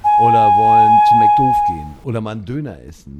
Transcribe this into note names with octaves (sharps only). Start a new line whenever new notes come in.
G#5